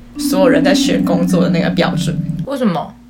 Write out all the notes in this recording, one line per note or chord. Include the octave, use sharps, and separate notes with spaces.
D4
B3 C#4
C4 D4
B3 C#4
F3 G3
F#3
F3
E3 F#3
D#3
D3 E3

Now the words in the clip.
所有人在选工作的那个标准。为什么？